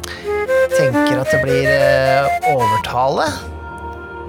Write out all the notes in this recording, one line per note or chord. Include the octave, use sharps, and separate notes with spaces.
G#4
C5
C5
D4
D#5
B4
D#5
D5
F5
F5
F#5
B5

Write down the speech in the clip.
Tenker at det blir overtale.